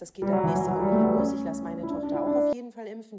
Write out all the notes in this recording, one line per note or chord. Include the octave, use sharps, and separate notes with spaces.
G3
F#3
E3
F#3
F#3
G3
A3
B3
C#4
E4
D4
D4
E4
D4